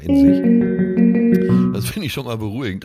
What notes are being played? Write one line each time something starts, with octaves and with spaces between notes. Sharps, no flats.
C#4
F#3
A#3
F#3
F#3
A#3
A#3
F#3
B2